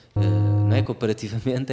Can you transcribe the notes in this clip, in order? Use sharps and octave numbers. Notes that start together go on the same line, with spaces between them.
G#2